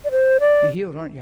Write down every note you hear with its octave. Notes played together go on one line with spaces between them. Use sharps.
D5
C5
D5